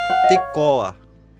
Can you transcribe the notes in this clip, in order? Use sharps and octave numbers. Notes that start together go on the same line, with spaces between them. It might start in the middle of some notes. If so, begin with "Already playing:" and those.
Already playing: F5
F#5
D#5
C#5